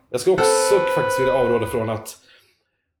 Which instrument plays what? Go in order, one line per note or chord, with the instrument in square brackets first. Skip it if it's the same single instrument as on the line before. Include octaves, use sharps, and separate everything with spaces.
[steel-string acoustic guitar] C4 [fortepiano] A4 F#5 [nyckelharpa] B4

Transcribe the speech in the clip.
Jag ska också faktiskt vilja avråda från att